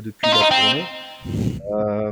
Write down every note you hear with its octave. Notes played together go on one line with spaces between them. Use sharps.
D#4
F4
D#4
C4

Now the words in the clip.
de pub à tourner, euh,